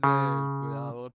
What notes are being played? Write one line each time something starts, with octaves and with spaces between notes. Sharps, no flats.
C#3